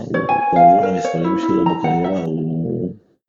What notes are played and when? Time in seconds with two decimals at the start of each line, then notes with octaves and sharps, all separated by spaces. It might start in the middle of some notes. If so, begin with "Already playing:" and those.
0.14 C#5
0.29 G#5
0.56 F5
0.83 A#4
1.05 C#5
1.24 E4
1.43 E4
1.66 A#5
1.84 F#5
2.04 E5